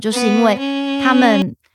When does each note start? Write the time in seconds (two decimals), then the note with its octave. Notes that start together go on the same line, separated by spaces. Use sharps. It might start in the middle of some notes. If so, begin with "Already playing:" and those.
0.12 B3
0.59 C#4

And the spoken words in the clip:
就是因为他们